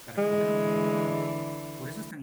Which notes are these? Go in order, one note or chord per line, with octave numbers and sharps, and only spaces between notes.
D3 E3 G#3